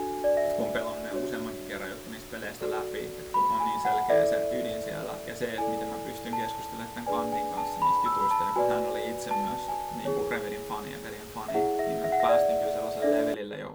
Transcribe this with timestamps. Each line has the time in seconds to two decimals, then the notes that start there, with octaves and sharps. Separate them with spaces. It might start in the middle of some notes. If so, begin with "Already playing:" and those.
Already playing: D4 F#4 A4 G#5
0.24 D5
0.37 E5
1.11 D4 F#4 C#5
2.61 F#4 A4 D5
3.34 B5
3.60 G#5
3.85 F#5
4.09 E4 A4 D5 E5
5.58 E4 A4 D5 G#5
6.33 A5
7.07 D4 G#4 B4 D5 G#5
7.32 G#5
7.57 A5
7.82 B5
8.06 E6
8.21 B5
8.31 A5
8.56 F#4 B4 D5 G#5
9.31 A5
9.68 G#5
10.05 E4 G#4 C#5
11.48 E5
11.54 E4 G#4 C#5 F#5
11.79 E5
12.04 E5
12.12 F#5
12.20 E5
12.29 D5
13.02 D4 A4 D5 E5